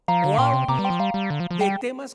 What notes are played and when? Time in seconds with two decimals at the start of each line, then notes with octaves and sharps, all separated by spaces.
0.08 F3 F5 A#5
0.24 D3
0.38 A#2 G5 C6
0.54 C3
0.68 C3 A#5 D6
0.79 G3
0.84 G5 C6
0.90 F3
0.99 G3 F5 A#5
1.14 G3
1.30 D3
1.40 F3
1.51 F3
1.60 G3 G5